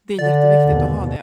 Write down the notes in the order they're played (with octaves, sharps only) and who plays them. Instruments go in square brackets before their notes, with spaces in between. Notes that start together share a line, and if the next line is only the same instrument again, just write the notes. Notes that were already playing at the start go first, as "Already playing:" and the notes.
[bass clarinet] D3 [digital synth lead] D5
[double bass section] D#2 B2